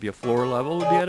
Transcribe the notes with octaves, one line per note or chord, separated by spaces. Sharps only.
E3 C#5
A4 C#5
C#3 D4 D#4 G#4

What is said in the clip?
be a floor level, would be at